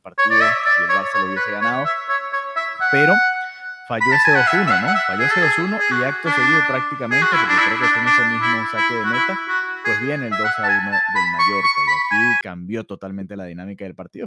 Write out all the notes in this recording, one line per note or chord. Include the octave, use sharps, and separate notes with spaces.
C#5
D5
E5
D5
C#5
C#5
B4
C#5
E5
C#5
C#5
E5
F#5
B5
A5
G#5
F#5
E5
E5
F#5
F#5
E5
G#4
A4
G#4
G#4
F#4
D4
G#4
F#4
E4
D4
E4
D4
D4
E4
E4
F#4
E4
F#4
G#4
E5
F#5
A5
G#5
A5
B5
C#6
C#6
B5
G#5